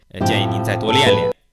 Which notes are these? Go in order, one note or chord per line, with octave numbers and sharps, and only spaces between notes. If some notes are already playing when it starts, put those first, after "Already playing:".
A2 F3 C4 E4 G4
A4
B4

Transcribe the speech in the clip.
呃，建议您再多练练。